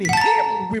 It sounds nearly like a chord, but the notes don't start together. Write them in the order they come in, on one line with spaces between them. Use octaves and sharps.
B6 F#5 A5 A6 A#5